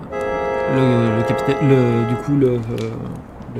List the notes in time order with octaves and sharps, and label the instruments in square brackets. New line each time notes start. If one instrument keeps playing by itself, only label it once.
[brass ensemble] F2 A#3 C5 [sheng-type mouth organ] G#4 E5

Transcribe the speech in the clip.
Le, capitaine, du coup, euh,